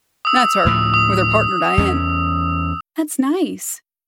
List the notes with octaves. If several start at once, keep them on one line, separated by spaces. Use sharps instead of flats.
D#6 E6
D2 A2 F3
D#6
E2 A3 C#4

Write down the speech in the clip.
That's her, with her partner Diane. That's nice.